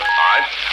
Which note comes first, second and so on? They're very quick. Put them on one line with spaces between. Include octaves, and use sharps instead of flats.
G#5 G#6 A#5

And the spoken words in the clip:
All right.